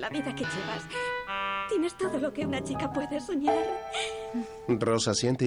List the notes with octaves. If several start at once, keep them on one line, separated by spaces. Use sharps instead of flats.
C#3 G5
D#3 E3 D4 G#4 B5 F#6 A6
B4
G3
C3 A3 F#4 D#5 B5 G#6
G#3
B1 F#2 D#3 G3
D#1 C2 D#5 G#5 D#6
F#5 G#5 A#5 G#6
B3
A4 E5 G5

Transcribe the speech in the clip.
la vida que llevas? Tienes todo lo que una chica puede soñar. Rosa siente